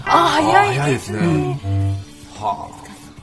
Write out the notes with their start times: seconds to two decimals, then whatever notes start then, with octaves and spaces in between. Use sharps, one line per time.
0.07 G4 G#5 B5 C6
1.62 G2